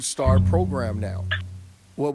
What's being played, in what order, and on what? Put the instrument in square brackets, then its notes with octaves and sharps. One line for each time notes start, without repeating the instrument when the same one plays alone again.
[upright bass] F#2 B2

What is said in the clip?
star program now what